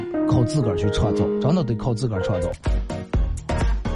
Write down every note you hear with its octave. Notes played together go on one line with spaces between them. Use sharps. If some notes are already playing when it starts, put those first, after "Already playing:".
Already playing: F4
D#4
G#4
A#4
G#3 D#4 G#4
A#4
C5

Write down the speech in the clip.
靠自个儿去创造，真的得靠自个儿创造。